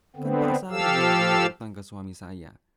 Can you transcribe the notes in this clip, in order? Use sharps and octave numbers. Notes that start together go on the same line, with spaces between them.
D3 B3 C4
F3 G4 A4 F5 E6